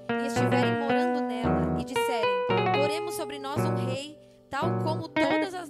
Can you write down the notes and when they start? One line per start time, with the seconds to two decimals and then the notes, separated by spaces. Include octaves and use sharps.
0.09 A#3
0.36 A#2 F#3 B3
0.52 B3
0.63 A#3
0.90 B3
1.44 E2 D#3 F#3
1.96 A#4
2.23 B4
2.49 A#2 F#3 A#4
2.57 G#4
2.66 F#4
2.74 G#4
3.56 A#2 F#3
4.62 A#2 F#3
5.16 D#4
5.23 C#4
5.30 D#4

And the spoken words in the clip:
e estiverem morando nela, e disserem: Poremos sobre nós um rei tal como todas as